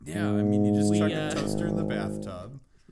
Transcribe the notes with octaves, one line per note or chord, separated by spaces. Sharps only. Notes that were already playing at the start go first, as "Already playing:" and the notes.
G#2
G#1